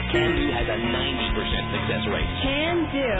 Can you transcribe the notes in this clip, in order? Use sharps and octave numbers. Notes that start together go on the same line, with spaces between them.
F4 A#6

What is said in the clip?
Can do has a 90% success rate. Can do.